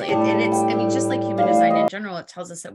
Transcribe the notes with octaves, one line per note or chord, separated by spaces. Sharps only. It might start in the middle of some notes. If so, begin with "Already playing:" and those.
Already playing: G4
A2 G3 A4
A4
G5
A2 G3
A2 G3 F5
D#5